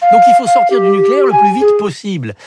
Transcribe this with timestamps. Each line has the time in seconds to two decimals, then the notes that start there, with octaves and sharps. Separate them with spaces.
0.02 F5
0.46 F5
0.70 G4
1.32 G#5
1.61 G#4